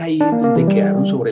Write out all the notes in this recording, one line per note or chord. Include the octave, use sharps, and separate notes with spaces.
D4
A#3
A#3
E3
G3